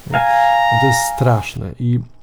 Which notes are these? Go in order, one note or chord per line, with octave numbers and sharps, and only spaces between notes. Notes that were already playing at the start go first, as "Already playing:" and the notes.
F5 G#5 A#5